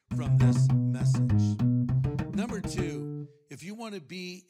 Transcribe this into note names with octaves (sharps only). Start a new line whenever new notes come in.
B2
C3
B2
C3
B2
C3
B2
G#2
B2
C3
D3
D#3
G3
F3
D#3
D3